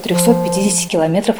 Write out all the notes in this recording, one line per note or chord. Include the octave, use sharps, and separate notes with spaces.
F3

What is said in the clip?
350 километров